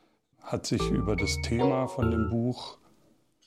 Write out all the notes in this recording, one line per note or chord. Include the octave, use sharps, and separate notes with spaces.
A1 E3 G4 A4 D6
D#2 C#3 A#4 C#7
F#4 G#4 A#4 B4 C#5
E2 A2 F#4 A4 E6 F6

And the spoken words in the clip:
hat sich über das Thema von dem Buch